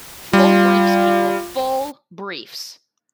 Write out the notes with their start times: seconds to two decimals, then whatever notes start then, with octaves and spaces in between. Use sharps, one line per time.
0.33 G3 F4